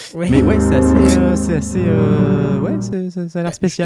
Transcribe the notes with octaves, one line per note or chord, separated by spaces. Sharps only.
D#2 G#2 C4
A#1 F#2 A#2 G3